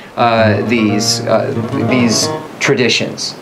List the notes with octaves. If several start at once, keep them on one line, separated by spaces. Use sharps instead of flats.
A#2
G#2
A#2
C#3
B2
B2
A#2
A#2
B2
C#3
A#2
E3 G#3
D#3 F#3
C#3 E3
B2 D#3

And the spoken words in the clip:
uh, these uh, these traditions.